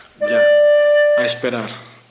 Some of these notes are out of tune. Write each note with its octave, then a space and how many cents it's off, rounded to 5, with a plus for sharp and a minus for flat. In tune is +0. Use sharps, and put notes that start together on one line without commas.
D5 +10